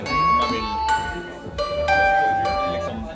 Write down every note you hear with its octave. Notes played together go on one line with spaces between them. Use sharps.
C#5
A4
F#6
D5
G5
D5